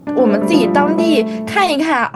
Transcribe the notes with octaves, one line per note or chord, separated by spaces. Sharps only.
D4
C4
A3
G3
F3
G3
G3
G3
A3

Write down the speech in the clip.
我们自己当地看一看啊？